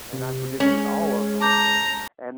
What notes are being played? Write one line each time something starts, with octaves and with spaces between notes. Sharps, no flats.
C3
G#3 C#4
A5 A#5 D6 G6